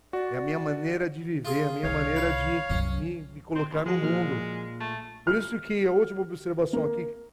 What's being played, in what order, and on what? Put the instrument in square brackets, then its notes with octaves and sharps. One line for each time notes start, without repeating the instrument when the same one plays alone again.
[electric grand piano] F#4 [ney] D5
[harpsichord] F4 G#4
[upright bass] C2 [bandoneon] C#5 F5
[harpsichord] B4
[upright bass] C2 F#2 [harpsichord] C#4
[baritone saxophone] C4
D#2
[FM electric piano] F3 F#4 [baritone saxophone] G#3
[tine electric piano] A#2 F6
[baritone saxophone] A3
[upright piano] F6
A#3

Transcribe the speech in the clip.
É a minha maneira de viver, a minha maneira de me, me colocar no mundo. Por isso que a última observação aqui